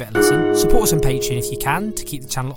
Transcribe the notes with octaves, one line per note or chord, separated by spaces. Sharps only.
G#2 F4 G#4 F#5